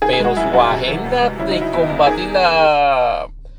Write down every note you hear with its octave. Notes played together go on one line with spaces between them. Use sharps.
D#3 G#4
G#4
G#3 F#4
F#2 E4
F#2 F#4
C3
E3
C2
G#3
C#3 E4
D#4
F#3
E4
E2 E4
E2
D#3 G#4